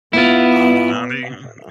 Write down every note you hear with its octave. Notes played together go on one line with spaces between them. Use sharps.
B3 E4 F4